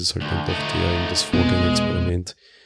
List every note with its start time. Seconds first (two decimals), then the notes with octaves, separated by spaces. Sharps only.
0.21 D2
0.49 A3 D#4
1.33 E2 B2 G#3 B3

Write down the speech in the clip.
es halt dann doch der, eben das Vorgängerexperiment,